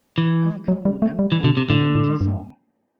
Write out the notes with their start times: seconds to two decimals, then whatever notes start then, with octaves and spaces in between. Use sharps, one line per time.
0.18 E3
0.68 F#3
0.85 G3
1.02 A3
1.19 G3
1.32 E3
1.44 B2 D3
1.57 C3
1.70 A2 D3
1.95 A2
2.21 G2